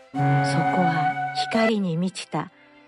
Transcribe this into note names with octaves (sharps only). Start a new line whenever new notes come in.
C#3 F#5
E5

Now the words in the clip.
そこは光に満ちた